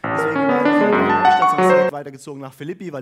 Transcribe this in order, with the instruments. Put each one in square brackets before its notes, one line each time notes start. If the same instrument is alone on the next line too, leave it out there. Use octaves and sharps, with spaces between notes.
[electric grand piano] A1
A#4
C#4
B3
D4
G#3
F#2
A5
F#5
C#6
F#3
C5